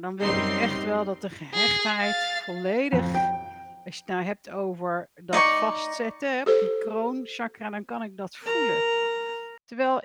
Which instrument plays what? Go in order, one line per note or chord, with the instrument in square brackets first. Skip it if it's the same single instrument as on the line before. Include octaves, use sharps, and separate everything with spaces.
[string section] F#2 G3 C4 D#4 C6 C7
[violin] G#4
F5 A6
[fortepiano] F2
G5
[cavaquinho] D#4 D5 G#5 C#6
[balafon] G4 A4 C5
[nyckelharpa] A#4 A#5